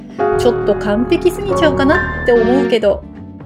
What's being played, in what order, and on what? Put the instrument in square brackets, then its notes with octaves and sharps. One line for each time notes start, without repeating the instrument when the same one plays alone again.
[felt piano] F#4 G#4 F5
[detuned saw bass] D#1
[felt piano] F#2 C#5 C#6
C6 G6 A6
[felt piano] F#3 [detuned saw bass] A#3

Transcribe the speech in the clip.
ちょっと完璧すぎちゃうかなって思うけど、